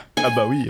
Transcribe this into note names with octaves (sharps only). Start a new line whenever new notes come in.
G#5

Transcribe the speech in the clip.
Ah bah oui.